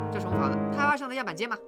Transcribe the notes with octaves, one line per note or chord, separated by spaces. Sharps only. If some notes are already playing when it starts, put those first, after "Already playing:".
Already playing: G#2 D#3 A3
G#2 D#3 G#3 C#4 E4